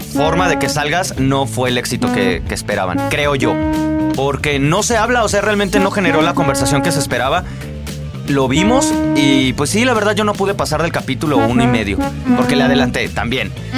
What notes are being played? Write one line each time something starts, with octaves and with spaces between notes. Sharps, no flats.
C#4
B3
C#4
D#4
C#4
C#4
D#4
C#4
C#4
D#4
C#4
A#3
B3
C#4
B3